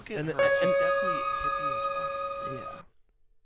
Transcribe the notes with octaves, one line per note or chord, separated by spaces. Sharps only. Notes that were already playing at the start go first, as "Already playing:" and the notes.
C#5 D#6